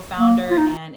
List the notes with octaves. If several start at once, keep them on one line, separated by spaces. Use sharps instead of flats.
A#3
F4
D#4